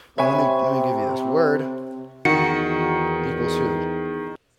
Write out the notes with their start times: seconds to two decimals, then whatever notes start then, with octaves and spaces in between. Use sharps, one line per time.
0.18 C3 C4 C#5 E5 G#5 B5 C#6
2.25 E2 D#3 F#4 C#7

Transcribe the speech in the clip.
Now, let me, let me give you this. Word equals who?